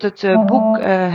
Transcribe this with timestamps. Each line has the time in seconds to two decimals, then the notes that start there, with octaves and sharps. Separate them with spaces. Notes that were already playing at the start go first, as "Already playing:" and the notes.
0.34 A3
0.43 G3
0.52 A3